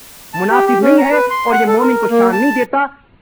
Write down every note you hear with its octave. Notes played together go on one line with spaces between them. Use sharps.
A5
G4
G4
C#4
A#5
B4
C6
F#5
A4
A#4
A#3
A5